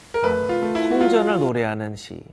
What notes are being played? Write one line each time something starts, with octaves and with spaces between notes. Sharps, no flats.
A#4
A3 B4
F4
A3
E4
F#4
F#3 F4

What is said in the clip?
아, 성전을 노래하는 시.